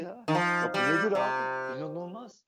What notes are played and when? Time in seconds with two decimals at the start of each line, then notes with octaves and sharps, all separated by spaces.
0.28 D#3
0.35 F3
0.74 G3
1.15 C3